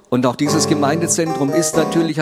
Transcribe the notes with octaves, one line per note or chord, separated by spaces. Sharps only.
G#2 D3 G3 C#4 D4 F4
C4 G4
D#3 D#5
D#2 F3 G#3 B3 C#4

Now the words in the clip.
und auch dieses Gemeindezentrum ist natürlich